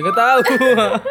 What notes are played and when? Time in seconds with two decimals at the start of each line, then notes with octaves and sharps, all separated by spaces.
0.02 D6
0.13 E6
0.25 F6
0.38 G#6
0.51 A6
0.65 G#6